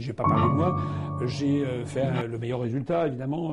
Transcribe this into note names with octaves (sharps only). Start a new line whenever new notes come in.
G1 F#2 D3 F3 A3 C#6
D6
C#6
C3 E3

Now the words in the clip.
J'ai pas parlé de moi. J'ai euh, fait le meilleur résultat, évidemment.